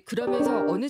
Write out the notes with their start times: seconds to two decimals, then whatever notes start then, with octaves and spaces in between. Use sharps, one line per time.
0.21 D5
0.27 G4
0.33 C#5
0.40 D4
0.46 A#4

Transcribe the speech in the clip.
그러면서 어느